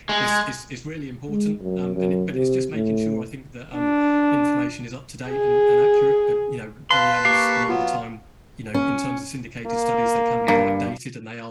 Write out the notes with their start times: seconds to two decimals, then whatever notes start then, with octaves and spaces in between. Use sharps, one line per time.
0.09 G#3
1.29 G#3
1.62 F#2
1.96 F#2
2.34 C3
2.74 A2
3.76 D4
5.30 G#4
6.91 B4 F5 A5 B5 C6
7.25 A#3 G4 F5 C#6
7.69 F#3 B3 F4
8.74 C#4
9.66 A#3
10.48 G2 A#3